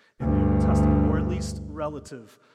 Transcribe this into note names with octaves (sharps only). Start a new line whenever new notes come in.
D2 G2